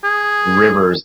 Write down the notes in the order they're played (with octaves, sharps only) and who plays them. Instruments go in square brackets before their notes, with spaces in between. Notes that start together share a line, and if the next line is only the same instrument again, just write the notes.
[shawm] G#4